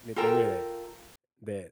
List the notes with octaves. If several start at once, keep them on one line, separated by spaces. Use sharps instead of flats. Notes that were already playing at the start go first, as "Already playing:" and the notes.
F4 A4 A#4 G5